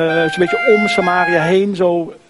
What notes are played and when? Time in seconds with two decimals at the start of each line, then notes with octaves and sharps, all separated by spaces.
0.09 G5
0.48 F5
1.01 G#5
1.38 A#4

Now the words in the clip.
zo'n beetje om Samaria heen, zo